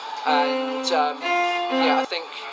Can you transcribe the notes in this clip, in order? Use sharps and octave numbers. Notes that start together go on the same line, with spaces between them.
C4
F4
C4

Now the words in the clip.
and um, yeah, I think